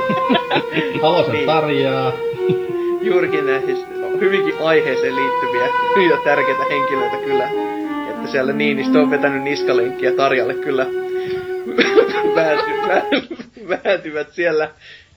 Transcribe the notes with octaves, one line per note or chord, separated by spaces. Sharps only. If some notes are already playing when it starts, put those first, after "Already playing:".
Already playing: C5
B4
A#4
A#4
A#4
F#4
F4
F#4
G4
F#4
F#4
G4
A#4
A#4
B4
C5
C5
G#4
G#4
D#4
D4
A#3
A3
C4
C#4
F#4
F#4
G4
G#4
A4
G#4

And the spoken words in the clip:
Halosen Niin. Tarjaa? juurikin näihin hyvinkin aiheeseen liittyviä ja tärkeitä henkilöitä kyllä. Että siellä Niinistö on vetänyt niskalenkkiä Tarjalle kyllä väänty, vä- vääntyvät siellä